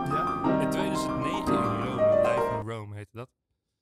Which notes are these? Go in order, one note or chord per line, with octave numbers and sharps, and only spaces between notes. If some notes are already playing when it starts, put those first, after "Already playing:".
Already playing: C3 F3 A3 G5 D6
D#6
D6
C3 D#3 G3 C4 D#4 A#5
A#5
C6
D6
C6
A#5
A2 G3 A#3 D4 D#6
C6
D6
D6
D#5
D5
C5
A#4